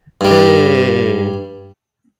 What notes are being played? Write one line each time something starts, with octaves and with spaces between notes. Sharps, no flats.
G2 G3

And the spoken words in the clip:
é...